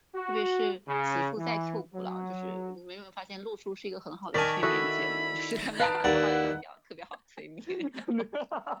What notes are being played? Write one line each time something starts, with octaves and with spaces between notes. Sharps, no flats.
F#4
C#3
E3
F#3
D#3 A#4 D5 G#5 A5 C#6 B6
E4 F#4 A4 D#5 B5
D#4 B4 F5 A5 D7
D#2 E4 D5 F#5